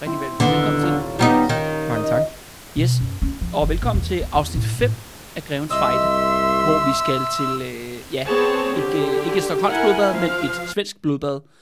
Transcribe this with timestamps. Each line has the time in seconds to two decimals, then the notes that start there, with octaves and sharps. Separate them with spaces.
0.06 C4 E4
0.40 D#1 D3 B3
0.83 F4 A4 C#5
1.19 G3 B3 D#4 F4 A#5 D#6
1.49 D#3
1.95 D#5
2.76 B2
3.00 F#2
3.22 C#4
3.41 F3
3.61 F#1
3.82 A#1
3.94 E2
4.20 B3
4.34 E2
4.55 A2
4.79 A2
5.71 C2 D#5 E5 C6 E6
8.26 B3 C4 G#4 C#5 A5
8.72 D3 G4
9.70 E4 A#4 F#5 G#5
10.10 F3 F5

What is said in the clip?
Rigtig vel. velkommen til, Andreas. Mange tak. Yes, og velkommen til afsnit 5 af Grevens Fejde, hvor vi skal til, øh, ja, ikke, ikke et Stockholms blodbad, men et svensk blodbad.